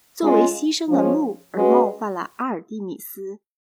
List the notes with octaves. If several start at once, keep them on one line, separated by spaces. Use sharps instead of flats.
G#3 C#4 F4 G#4
F3 G#3 C#4
G#3 C#4 F#4 B4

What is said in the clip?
作为牺牲的鹿而冒犯了阿尔蒂米斯，